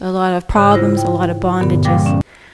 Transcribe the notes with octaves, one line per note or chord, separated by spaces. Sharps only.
G#2 C#3 C#5 F#6
E4 F4 C5 A#6
G5
G2 A#2 D3 B3
F3 G#3 F5 G5 D6 A#6
C#4 D5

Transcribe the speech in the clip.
a lot of problems, a lot of bondages